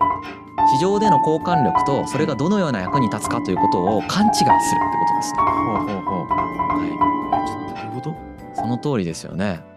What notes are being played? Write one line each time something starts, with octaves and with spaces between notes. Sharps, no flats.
B5
C6
A5
A5
F#5
B5
C6
B5
C6
A5
G5
G#5
G5
G#5
A#5
C6
C#6
C6
C#6
C6
B5
B5
C6
B5
C6
B5
G5
G5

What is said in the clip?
あ市場での交換力とそれがどのような役に立つかということを勘違いするってことですね。あはい、えちょっと待ってどういうことその通りですよね。